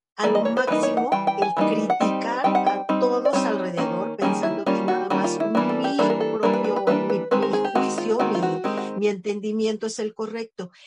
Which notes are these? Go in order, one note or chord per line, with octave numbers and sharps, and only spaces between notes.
E3 G3 A#3 D5
D#5
C#5
C5
E3 G3 A#3 D#4 B4
C#5
F#5
E3 G3 G5
G5
G#5
E3 G3 A#3 D#4
F#5
G3 C4 D#4 G5
G3 C4 D#4 G5
F#5
G5
G3 C4 D#4
D5
G3 C4 D#4 C#5
D#3 G3 A#3 C#4
D#3 G3 A#3 C#4 G#4
E4
D#3 G3 A#3 C#4 F4
F#4
D#3 G3 A#3 C#4 F#4
F4
E4
E3 G3 A#3 D4
A4
G4
E3 G3 A#3 D4 A4
A#4
A4
E3 G3 A#3 D4 A#4
B4
B4
B4
E3 G3 A#3 D4 B4
B4
D#3 G#3 C4 B4
A#4
G#4
G4
D#3 G#3 C4 F#4
F4
D#3 G#3 C4 F#4
F4
F#4
D#3 G#3 C4 G4
F#4